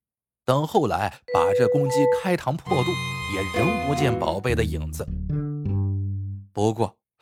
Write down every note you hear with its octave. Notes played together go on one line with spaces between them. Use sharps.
B4
B4 A5
F#2 C3 C6 D#6
E2
B3 F4
E3 G#3 F#4
D#2
D1
D3
G2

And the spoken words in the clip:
等后来把这公鸡开膛破肚，也仍不见宝贝的影子。不过